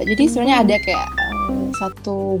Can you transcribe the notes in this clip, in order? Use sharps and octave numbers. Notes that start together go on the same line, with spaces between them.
B6
A#3
C#4
A#3
C7
D#6
A6
D6
C4
E6